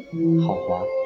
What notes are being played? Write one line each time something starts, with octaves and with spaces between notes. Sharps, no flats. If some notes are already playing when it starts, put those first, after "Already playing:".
E3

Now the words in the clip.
好滑，